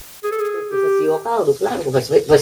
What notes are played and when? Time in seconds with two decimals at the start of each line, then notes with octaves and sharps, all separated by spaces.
0.24 G#4
0.31 A4
0.40 G#4
0.70 G4